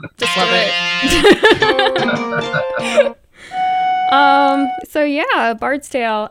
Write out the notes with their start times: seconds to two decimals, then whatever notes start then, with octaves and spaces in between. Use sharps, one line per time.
0.23 F3 F4
1.60 C4 G4 G5 C#6
1.98 G#3 A#3 B3
2.15 A#4 D5
2.41 C5 F5 A5
2.79 A#3
3.53 F#5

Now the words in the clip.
Just Love do it. um. So yeah, Bard's Tale.